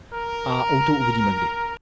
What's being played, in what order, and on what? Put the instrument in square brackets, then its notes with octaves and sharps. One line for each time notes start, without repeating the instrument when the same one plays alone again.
[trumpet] A#4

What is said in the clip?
a o uvidíme kdy.